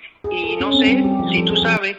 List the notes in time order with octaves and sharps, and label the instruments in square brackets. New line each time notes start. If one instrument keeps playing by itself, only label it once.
[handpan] G#4
A4
C#4
C4
G3
G4
F3
A4
G#4
F3